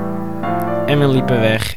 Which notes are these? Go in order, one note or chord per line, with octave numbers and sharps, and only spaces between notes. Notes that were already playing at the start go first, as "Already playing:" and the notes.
Already playing: A2 E3 G3
A2 F3 F5
D5
C3 G3 F5
E5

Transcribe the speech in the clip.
En we liepen weg.